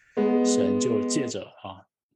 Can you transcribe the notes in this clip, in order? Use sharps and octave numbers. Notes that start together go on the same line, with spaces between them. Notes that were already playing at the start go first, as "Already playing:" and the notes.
G#3 B3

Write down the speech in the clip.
神就借着啊